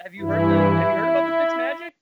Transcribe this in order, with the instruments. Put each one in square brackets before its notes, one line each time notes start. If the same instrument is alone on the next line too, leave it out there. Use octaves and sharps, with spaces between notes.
[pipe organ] G2 E3 E4